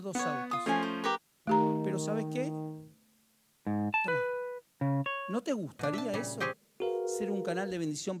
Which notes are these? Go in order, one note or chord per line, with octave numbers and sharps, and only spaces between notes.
B3 C#5 F#5
F4 D#6
F3 A3 C#4 G#5 C6
C5
G4 A#4 B4
D#3 A3 G4 A#5
G#2
A5
B4
C#3
C#5
B2 D4
E5 A5
A#2 C#3 G3
C4 G4 G#4 C5 C#5
F#4 G#4 A#4 B4 F5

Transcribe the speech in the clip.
dos autos. Pero ¿sabes qué? Toma. ¿No te gustaría eso? Ser un canal de bendición